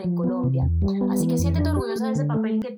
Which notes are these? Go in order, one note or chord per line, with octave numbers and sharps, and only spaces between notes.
F3
B3
C3
E2
G3
B3
E3
F2
D4
G4
A3
D3
A3